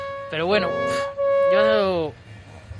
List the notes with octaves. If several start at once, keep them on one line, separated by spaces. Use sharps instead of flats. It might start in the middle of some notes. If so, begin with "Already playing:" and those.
Already playing: C#5
F2 C3 F3 A#3 C#5
C#5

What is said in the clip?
Pero bueno, yo